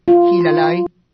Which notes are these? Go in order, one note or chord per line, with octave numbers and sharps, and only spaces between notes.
F4